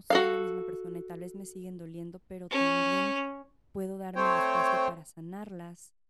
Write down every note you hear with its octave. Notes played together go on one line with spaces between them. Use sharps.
F#4 A4 F5
C#4
A3 C4 C5 C#5 G5